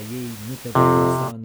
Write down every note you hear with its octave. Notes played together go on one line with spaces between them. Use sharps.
F2 C3